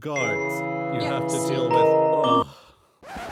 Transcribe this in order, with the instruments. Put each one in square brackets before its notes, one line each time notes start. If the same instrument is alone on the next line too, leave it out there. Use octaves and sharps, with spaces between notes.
[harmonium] C#3 E3 [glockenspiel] C7
[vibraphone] A#4 D#5 [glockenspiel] A#5
[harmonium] A#2 [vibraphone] C4 C#4 [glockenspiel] D6 G7